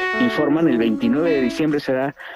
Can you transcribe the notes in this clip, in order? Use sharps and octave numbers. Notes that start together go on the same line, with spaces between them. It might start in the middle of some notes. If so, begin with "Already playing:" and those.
Already playing: F#4
A3
E3
E3
C#4
C#4
C#4 E4